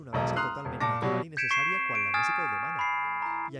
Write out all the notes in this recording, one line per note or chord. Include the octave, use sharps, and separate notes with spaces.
E1 B1 D#5 A#5
A#5 C6 D#6 F6 F#6 C7
E1
A#2 A5 D6 A#6
B2 F#3 G3
G6 G#6 B6 C#7 D7 E7
C#6 C7 E7
D7
G#5 D#6 F6 G#6 A6
B5 C7
A#5